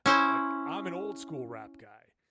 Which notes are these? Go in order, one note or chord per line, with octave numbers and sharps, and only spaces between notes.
C#4 E4 C5